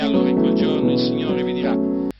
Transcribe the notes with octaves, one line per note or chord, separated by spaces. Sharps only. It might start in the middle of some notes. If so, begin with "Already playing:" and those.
Already playing: A3 C#4
F#3 B3
E3 A3
C#3 F#3
B2 E3
F#3 B3
A3 C#4